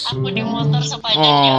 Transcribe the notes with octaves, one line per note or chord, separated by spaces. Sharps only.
C3
F#3
A3
C#4
D3